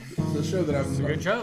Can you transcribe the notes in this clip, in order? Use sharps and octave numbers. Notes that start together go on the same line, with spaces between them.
G2 D#3 F3 A3
F2 G#2 C#3 E3